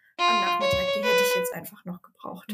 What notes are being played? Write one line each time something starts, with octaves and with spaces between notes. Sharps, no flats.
F4
C#5
B4